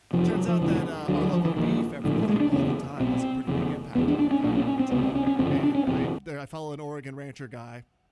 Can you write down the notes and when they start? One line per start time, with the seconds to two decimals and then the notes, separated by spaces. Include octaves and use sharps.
0.13 F1 E2 C3 F3
0.36 F#3
0.48 F3
0.61 D#2 C#3 E3
0.65 E1
1.08 D2 D3 F#3
1.21 F#3
1.33 F3
1.45 E3
1.56 A#1 A#2 D#3
2.04 A#1 A2 D3
2.16 D#3
2.23 A3
2.29 G#3
2.40 D4
2.52 F#1 E2 C#3 C#4
3.00 B1 B2 C4
3.47 F1 E2 C#3
3.95 F1 E2 C#3 B3
4.08 D4
4.19 D4
4.31 C#4
4.44 B1 A#2 D4
4.55 C#4
4.67 C#4
4.79 C4
4.91 C#2 C3 B3
5.03 C4
5.16 C#4
5.27 C#4
5.39 G1 F2 C#3 C4
5.51 C#4
5.63 D4
5.75 C#4
5.87 F#1 E2 B2 C4